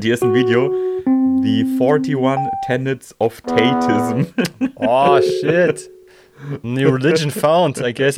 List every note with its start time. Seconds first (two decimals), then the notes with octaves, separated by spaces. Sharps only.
0.22 F#4
1.07 C4
2.37 G5
3.47 E2 B3
5.07 F#4 G#4 A4 C5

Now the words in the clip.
hier ist ein Video. The 41 Tenets of Tatism. Oh, shit. New religion found, I guess.